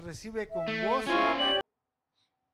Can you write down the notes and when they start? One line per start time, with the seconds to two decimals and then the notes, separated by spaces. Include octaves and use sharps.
0.51 E5
0.68 A3
1.07 C#4 E4 F4 C5 G#5 C#6
1.39 G4 C#5 D5 F#7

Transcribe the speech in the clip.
recibe con gozo.